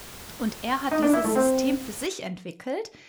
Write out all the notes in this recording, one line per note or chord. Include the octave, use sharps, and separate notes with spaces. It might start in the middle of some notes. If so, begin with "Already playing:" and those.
D#4
D4
E4
A3
C4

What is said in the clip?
Und er hat dieses System für sich entwickelt,